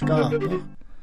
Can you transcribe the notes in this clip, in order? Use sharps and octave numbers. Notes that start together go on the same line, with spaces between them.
D3 G3 B3 D4
A#4
A#4
G4
F#4